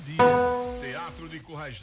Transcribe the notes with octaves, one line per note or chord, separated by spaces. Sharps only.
B3